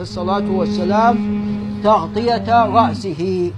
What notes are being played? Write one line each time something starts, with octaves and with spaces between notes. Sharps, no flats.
G#3
G3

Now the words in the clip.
الصلاة والسلام تغطية رأسه